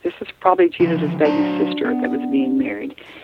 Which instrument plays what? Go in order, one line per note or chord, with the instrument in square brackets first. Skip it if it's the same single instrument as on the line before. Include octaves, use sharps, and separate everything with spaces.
[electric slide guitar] D3 E3 F3
[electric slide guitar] F#3 C5 A#5 [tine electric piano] D4
[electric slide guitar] B3